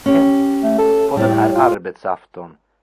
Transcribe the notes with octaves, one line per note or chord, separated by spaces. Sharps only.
C#4 G4
A3
A4
A2 G3 D5
F4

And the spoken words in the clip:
hänt på den här arbetsafton